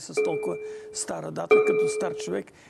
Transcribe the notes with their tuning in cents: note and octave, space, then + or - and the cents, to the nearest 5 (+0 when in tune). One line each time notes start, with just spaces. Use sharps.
A4 -45
A4 -45